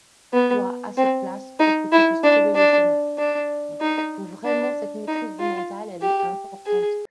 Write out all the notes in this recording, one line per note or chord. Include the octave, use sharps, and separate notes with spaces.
B3
C4
D#4
E4
D4
D4
D4
D#4
D4
D#4
F4
G4
G#4